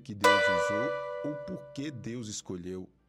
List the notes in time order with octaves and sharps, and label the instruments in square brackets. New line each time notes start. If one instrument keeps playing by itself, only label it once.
[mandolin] B4 D5